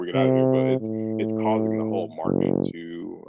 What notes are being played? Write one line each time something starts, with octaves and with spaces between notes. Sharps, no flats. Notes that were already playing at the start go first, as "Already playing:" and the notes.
C3
A2
F#1